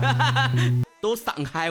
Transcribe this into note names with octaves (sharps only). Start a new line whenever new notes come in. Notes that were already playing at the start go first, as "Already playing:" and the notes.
Already playing: B2
B2